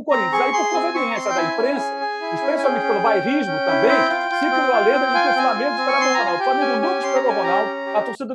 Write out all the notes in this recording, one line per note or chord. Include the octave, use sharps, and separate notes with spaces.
C4 A#5
G#4 C#6
G#4 C6
C4 G#5
C4 C#6
A#5
C4 C6
G5
E4 G#5
C#4
G#4
G#4
E4
C#4
G#5
G#4 G5
C#4
C#4
C#4
C#4
E4
C4 G5
F4
F4
C4
F4
C4
F4 G#5
G5
C4 G#5
F4
C4
C#6
C4 C6
F4 A#5
G#5
G4 G5
C#4 G#5
G4 G#5
C#4 C6
A#5
G4
G#5
C#4 A#5
C#4
G4